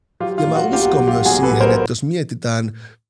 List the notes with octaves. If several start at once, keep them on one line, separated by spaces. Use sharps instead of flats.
F#3 F4 G4
F4
A#2
F#4
B1 F4 G4
F#4
F#3
F4 G4
B1 F#4 G#4
A4 B4
F#3
A#4 C5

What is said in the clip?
Ja mä uskon myös siihen, että jos mietitään